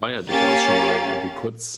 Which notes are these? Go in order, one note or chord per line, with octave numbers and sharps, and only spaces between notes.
A#3 C#4 G4 F5 A6